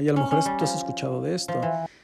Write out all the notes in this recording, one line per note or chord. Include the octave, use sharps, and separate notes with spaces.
C#4
C#4
G3
F3
F3
E3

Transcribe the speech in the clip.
Y a lo mejor tú has escuchado de esto.